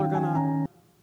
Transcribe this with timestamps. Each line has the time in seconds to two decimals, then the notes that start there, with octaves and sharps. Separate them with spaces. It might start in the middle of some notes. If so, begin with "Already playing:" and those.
Already playing: D#3 C#4 F5 G5
0.14 G#5
0.35 C#4 A#5